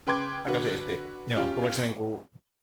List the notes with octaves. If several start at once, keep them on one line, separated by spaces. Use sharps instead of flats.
C#3 B4 G5 C6 D6 G#6
D3 F#4 B4
C#4 F4 G4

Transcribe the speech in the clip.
Aika siisti. Joo. Tuleeko se niinku,